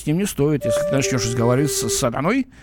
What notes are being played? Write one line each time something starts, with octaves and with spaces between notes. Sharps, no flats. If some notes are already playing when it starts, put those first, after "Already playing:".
D5
G4